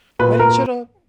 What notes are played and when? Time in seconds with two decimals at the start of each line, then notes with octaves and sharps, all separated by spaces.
0.19 A#2 B4
0.39 A#4